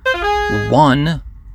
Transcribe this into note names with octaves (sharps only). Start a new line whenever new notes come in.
C5
F4
G#4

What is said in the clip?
one